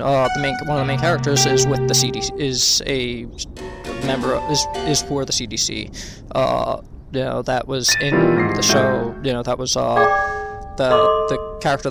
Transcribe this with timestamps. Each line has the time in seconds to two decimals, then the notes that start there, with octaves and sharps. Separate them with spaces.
0.25 F#5
0.78 C3 A#3
1.36 G4
3.57 G2 F#3
3.84 F4 A#4 C#5
4.01 G3 B3 C4 D4 F#4
4.21 G3 C5 D5 A5
4.74 F2 A#3 B3 G4 F5 F#5
7.89 A6 A#6 D#7
8.11 D#3 E3 G3 C4 E4 F4
8.36 G#2 A#6 C7
8.69 A2 G#3 F#4 E5 G6
9.96 G#4 D5 G5 D6
10.90 A4 D#5 C6 D6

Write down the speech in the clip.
uh, the main one of the main characters is with the CDC is a member is is for the CDC. Uh, you know that was in the show. You know that was uh, the the character